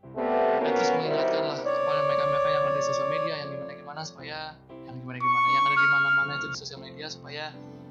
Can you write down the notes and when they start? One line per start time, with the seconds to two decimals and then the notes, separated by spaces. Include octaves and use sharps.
0.16 C3 G3 A3 B3
0.59 A#3 B3 C#4 F#4 A#4 B4
1.05 C3 D#3 G3 E4 C5
1.64 C#5 D5
5.23 C#6
5.77 F6